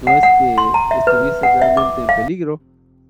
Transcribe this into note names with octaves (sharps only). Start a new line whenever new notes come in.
F#5
F#5
C6
A#5
E5
B4
F#5
E5
D6
F5